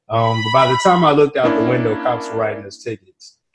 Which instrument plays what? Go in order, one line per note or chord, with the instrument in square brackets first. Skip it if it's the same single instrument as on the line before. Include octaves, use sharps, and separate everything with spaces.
[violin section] B5
[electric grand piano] A#3 C#4 D4 E4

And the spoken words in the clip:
um, but by the time I looked out the window, cops were writing us tickets,